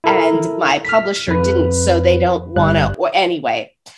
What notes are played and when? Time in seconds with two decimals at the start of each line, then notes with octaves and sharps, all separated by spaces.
0.04 E4 A4 A#4
0.85 F6 B6
1.28 F2 B4
2.56 G1 G3 F#6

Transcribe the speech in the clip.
And mm-hmm. my publisher didn't so they don't want to or anyway.